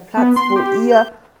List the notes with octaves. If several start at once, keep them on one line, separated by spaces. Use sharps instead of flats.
B3
C6
G4
G6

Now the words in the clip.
Platz, wo ihr